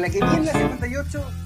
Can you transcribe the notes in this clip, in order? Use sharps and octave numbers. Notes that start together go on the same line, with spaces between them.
C#3 F3 G#3 B3
D3 G#3 D4 F4 A4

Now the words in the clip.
la que viene la 58,